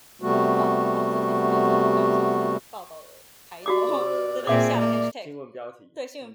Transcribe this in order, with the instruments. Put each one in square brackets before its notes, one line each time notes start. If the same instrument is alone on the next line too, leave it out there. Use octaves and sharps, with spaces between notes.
[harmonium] C3 G3 A3 B3 F#4
[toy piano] F#4 G4 D6 [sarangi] D5
[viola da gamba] A#2 C4 D5 [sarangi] G#4 [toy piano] E5 D6
[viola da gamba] A#3 [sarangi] D5